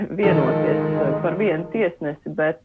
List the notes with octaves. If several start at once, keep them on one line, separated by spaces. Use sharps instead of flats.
D#3 F3 G#3 A4